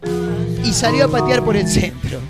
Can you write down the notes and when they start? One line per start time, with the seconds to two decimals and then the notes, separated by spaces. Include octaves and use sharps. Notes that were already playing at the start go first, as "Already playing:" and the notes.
0.02 F3 F4 G#4
0.28 A#2 E3
0.84 D3 D#4 A#4 B5 C6
1.17 F#4 E5 F#5 A#5 C#6 D#6
1.43 E3 G#3
1.65 A6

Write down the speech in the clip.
y salió a patear por el centro.